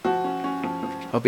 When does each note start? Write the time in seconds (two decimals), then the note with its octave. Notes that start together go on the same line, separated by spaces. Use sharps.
0.05 F3 F#4
0.24 C#4
0.44 C#4
0.64 F3
0.83 F3